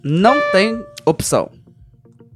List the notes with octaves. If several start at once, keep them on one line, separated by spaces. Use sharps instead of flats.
D5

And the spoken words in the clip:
Não tem opção.